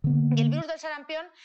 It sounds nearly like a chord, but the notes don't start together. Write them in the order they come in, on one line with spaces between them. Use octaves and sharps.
D3 B3 A#3